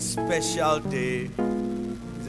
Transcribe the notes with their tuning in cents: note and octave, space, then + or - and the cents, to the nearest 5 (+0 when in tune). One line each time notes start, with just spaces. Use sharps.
E4 +0 A4 -15 G#5 +0
D3 +0 G3 -25
G#3 +0 B3 -5 F4 +0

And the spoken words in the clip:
special day. It's